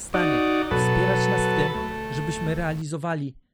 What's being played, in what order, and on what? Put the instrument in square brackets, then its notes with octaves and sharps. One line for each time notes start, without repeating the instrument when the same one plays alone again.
[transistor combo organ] D#4 F#4 D5
[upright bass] B2 [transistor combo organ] F#3 A4 B4
[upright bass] D2 [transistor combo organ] A3